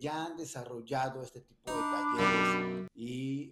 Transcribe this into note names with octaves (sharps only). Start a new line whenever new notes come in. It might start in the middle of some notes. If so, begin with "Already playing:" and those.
D4 D#4 B5 D6
B1 F#2 G3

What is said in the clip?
ya han desarrollado este tipo de talleres y